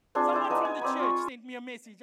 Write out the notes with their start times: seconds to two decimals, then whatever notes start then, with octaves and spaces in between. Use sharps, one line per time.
0.15 C4 D4 F4 G#4
0.33 E4 C5 D5
0.50 B3 D#4 G#5
0.65 G#5
0.81 C4 D5 B5
0.99 F4 C#6